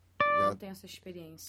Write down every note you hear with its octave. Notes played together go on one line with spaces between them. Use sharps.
D5